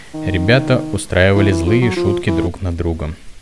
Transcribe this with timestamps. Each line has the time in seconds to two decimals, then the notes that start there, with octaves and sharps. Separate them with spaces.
0.14 D#3
1.36 E3
1.51 E3
1.67 F3
1.81 F#3
1.96 F3
2.27 E3